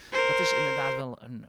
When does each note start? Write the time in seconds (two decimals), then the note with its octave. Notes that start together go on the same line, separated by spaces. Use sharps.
0.13 A#4 C5